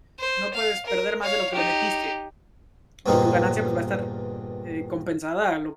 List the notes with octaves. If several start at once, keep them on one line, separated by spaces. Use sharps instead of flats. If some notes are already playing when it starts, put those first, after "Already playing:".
C5
F5
A#4
C#5 F5
D#4 G4
E2 G2 A#2 D3 C4 D#4